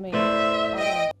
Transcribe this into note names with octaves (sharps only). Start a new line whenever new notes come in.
A2 B4 C5 D5 E5
D#5 G5